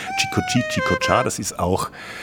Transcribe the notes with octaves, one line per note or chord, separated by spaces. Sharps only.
F#5
G5
F#5
D#5
C5
C5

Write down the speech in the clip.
Chico Chi, Chico Cha, das ist auch